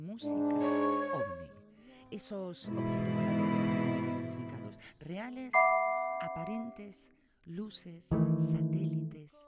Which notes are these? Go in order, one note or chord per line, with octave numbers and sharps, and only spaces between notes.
G#2 D4
C#5
G#2 B2 E3 E4
E5 F#5 B5 D6 C7
D#3 E3 A3